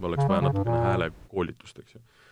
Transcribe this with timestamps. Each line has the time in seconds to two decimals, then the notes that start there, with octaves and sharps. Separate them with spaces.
0.17 C#3
0.29 G3
0.41 C#3
0.53 G2
0.64 A#2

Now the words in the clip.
mul oleks vaja natukene häälekoolitust, eks ju.